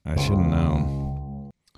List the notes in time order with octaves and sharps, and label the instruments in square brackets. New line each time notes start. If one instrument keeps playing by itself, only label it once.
[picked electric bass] C#2